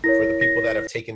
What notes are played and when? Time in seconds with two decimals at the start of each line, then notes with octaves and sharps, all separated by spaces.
0.04 E4 A#4 C#5 A#6
0.41 A#6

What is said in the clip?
for the people that have taken